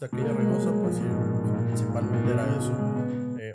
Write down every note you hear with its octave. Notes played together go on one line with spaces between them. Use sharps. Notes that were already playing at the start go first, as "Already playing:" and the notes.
B2
A#3
G#3
G#3
F#3
F#3
G#3
F3
A#2
B2
G#2
A#2
G#2
A#2
G#2
A#2
B2
A#2
B2
C#3
B2
G#3
B3